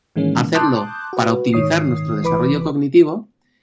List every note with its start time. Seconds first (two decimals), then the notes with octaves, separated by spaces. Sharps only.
0.16 A2 D#3 E3 G#3 A#3 C#4
0.54 A5 C6 D6 D#6 F#6 G6
1.13 F#4 B4
1.53 G#2 D#3 C#5 D#6 C7
2.23 G1 E3 B4 B5 D6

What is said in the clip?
hacerlo para optimizar nuestro desarrollo cognitivo,